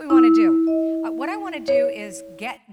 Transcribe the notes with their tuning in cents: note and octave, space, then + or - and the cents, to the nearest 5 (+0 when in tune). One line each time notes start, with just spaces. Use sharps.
E4 -15
D#5 +35
C#5 +5